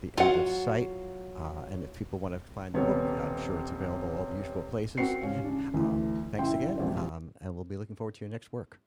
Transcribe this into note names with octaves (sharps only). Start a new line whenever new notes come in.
F#3 F4 F5 F#5
D#1 C3 B3 C#5
C4 F#4 A#4 F#5 C7 C#7
G#2 C#4 G4 F5
C#3 D4
D2 E3
A#1 F#2 D3 E4 G5 C6
E1 A#1 C3 F3 C5